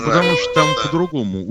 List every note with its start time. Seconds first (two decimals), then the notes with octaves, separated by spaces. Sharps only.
0.21 B4
0.56 C5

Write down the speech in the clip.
потому что там да. по-другому